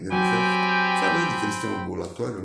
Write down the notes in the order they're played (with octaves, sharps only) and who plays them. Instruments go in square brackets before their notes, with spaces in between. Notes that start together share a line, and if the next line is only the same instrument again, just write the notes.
[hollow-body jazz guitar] F#3 [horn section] C4 G5 B5 [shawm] G4 [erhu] G#5